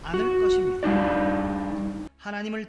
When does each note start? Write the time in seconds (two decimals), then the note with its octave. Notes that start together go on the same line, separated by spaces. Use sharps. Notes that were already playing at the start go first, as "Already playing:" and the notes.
0.14 F#4
0.83 G3 D4 D#4 D5